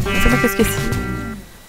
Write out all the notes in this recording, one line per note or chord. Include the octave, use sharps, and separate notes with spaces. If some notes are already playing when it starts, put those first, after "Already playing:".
G3